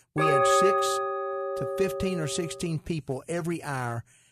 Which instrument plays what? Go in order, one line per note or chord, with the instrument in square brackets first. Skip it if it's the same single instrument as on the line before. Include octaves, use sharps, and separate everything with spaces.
[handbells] G4 C#5 D#6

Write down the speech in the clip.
We had six to 15 or 16 people every hour